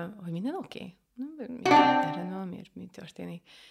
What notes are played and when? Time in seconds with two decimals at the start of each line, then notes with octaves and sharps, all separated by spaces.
1.65 F#4
1.71 D4
1.76 C4